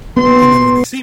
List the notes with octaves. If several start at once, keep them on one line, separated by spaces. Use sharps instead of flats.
B3 C6